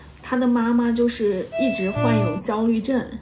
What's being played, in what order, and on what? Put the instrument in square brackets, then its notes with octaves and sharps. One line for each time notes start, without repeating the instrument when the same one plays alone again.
[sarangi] E5
[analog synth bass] A#2 [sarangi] D4